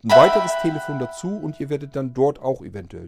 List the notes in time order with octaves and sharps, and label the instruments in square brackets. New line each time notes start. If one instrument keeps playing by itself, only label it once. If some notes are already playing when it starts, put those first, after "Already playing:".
[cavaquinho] E5 F#5 G5 B5